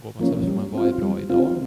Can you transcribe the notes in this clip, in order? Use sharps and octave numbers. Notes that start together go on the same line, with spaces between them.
F3 A#3 C#4
G3
C4 F4
G3
C4 F4